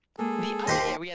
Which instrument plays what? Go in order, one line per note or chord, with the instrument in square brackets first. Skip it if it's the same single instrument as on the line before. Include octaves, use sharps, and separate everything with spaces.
[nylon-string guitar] G#3 A#3 [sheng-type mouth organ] G#4 A4
[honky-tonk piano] D#2 B6 C7 [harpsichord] G4 C5 D#5